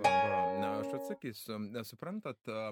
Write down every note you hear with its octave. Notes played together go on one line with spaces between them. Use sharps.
C#4 A#4 G#5